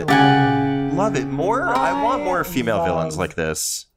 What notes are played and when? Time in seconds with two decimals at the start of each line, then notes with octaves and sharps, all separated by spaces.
0.08 C#3 G4 F#5 G#5 D6 A6
1.75 A#4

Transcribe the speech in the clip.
Kill my baby. love it more. I, want more female love- villains like this.